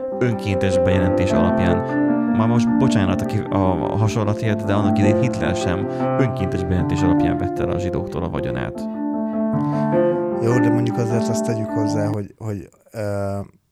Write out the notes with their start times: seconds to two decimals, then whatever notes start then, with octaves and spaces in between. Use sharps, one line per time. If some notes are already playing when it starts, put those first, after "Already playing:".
Already playing: C4
0.12 G3
0.31 G3
0.51 C4
0.71 C4
0.91 G2
1.10 F3
1.30 A3
1.49 C3
1.69 A4
1.89 D4
2.08 A#3
2.28 A#3
2.47 A#2
2.67 D4
2.86 A3
3.06 C3
3.25 G4
3.45 D4
3.65 G3
3.84 G4
4.04 A3
4.23 F3
4.43 A3
4.63 G2
4.82 A2
5.03 F3
5.22 F3
5.42 F3
5.61 G4
5.80 C3
6.00 C3
6.20 C3
6.40 G4
6.59 G4
6.78 D3
6.98 D4
7.17 F4
7.37 F4
7.57 F3
7.76 F3
7.96 G3
8.16 G4
8.36 F3
8.55 F3
8.75 A3
8.94 D4
9.14 A3
9.33 A3
9.53 D3
9.73 A3
9.92 F3
10.11 F3
10.31 G3
10.51 D4
10.70 G3
10.90 G3
11.10 A3
11.29 A3
11.48 A3
11.68 D4
11.88 D#3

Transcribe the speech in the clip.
önkéntes bejelentés alapján már most bocsánat a, a hasonlatért, de annak idején Hitler sem önkéntes bejelentés alapján vette el a zsidóktól a vagyonát. Jó, de mondjuk azért azt tegyük hozzá, hogy, hogy uh,